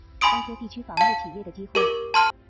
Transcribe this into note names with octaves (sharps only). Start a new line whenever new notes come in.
G#5 B5 C6 D#6 D7
F5 A5
G4 A#4 D6
A5 C6 F6 D#7